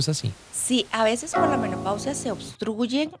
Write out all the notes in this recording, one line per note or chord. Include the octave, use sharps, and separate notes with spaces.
A1 E2 C#4 F#4 E5 F5